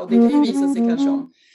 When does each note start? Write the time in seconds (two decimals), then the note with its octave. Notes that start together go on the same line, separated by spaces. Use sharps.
0.09 A#3
0.31 D4
0.46 A#3
0.53 C#4
0.75 A#3
0.97 C#4